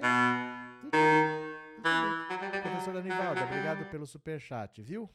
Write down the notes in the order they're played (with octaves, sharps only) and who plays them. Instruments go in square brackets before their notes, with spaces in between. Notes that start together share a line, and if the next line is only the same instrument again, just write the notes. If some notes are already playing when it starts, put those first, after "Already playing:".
[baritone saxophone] B2
D#3
E3
F#3
G3
G3
F#3
F#3
F3
F#3
G3